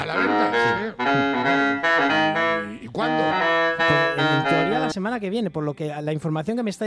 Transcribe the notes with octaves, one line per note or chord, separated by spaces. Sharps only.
F#2
G#2
A#2
B2
C#3
B2
C#3
E3
C#3
D#3
E3
D#3
F#3
E3
E3
D#3
C#3
D#3